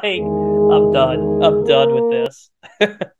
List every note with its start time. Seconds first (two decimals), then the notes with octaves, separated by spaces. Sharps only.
0.16 E2 D#3 G#3 G#4
1.12 G#3 G#4
1.61 A#3 A#4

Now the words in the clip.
like, I'm done. I'm done with this.